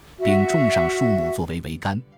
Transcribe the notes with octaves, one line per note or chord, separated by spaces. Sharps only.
F#4 E5